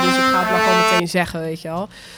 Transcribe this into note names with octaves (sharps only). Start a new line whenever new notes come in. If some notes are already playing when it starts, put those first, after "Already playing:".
Already playing: C4
A3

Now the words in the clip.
Dus ik ga het maar gewoon meteen zeggen, weet je wel.